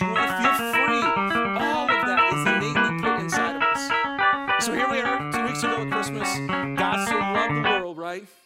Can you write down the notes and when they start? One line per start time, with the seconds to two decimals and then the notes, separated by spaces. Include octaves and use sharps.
0.01 F#3
0.16 C#4 F#4 C#5 E5
0.30 F#3
0.44 C#4 F#4 C#5 E5
0.59 A#3
0.73 E4 A#4
0.88 A#3
1.02 E4 A#4
1.16 G3
1.30 A#3 E4
1.45 G3
1.60 A#3 E4
1.74 B3
1.89 E4 A#4 E5
2.03 B3
2.17 E4 A#4 E5
2.31 D3
2.46 G3 A#3 E4 B4
2.60 D3
2.75 G3 A#3 E4 B4
2.89 E3
3.03 A#3 D4 F#4
3.18 E3
3.32 A#3 D4 F#4
3.47 C#4
3.61 E4 A#4 E5
3.75 C#4
3.90 E4 A#4 E5
4.04 C#4
4.19 G4 B4 D5
4.33 C#4
4.48 G4 B4 D5
4.61 A#3
4.76 C#4 G4
4.91 A#3
5.05 C#4 G4
5.20 D3
5.34 A#3 D4 F#4
5.48 D3
5.62 A#3 D4 F#4
5.77 C#3
5.91 G3 C#4 F#4
6.06 C#3
6.20 G3 C#4 F#4
6.34 C#3
6.49 F#3 C#4
6.63 C#3
6.77 F#3 C#4
6.92 G3
7.07 A#3 D4
7.21 G3
7.35 A#3 D4
7.49 D3
7.64 G3 B3 F#4 B4